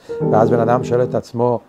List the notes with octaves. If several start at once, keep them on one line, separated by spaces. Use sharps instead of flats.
A#4
D#3 G3 B3 A4
A4
G#4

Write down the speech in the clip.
ואז בן אדם שואל את עצמו,